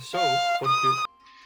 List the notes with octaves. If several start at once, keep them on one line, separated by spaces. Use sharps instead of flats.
F5
D#6